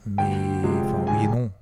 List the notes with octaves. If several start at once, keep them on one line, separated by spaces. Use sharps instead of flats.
D2 G5
C3 F3 G#3
D2 G#5